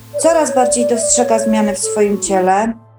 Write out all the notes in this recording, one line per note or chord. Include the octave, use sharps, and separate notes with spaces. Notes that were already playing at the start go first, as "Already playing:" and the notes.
D5
B4
C#5
B4
C#5
D5
D5
E5
D5
D5
C#5
A4
G#4
F#4
E4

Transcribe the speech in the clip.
Coraz bardziej dostrzega zmiany w swoim ciele,